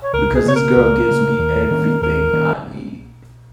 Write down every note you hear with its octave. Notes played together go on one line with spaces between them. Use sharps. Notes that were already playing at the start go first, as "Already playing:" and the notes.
C#5
C#2 A#4
G#4
C#3 A#3 C#5
A#4
C#2
C#3 A#3
D#2
D#3 A#3 C#4
D#2 A#4
D#3 A#3 C#4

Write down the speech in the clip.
Because this girl gives me everything I need.